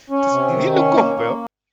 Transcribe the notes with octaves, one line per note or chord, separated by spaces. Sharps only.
C#4
C3
D#3
C#4
A#3
A#3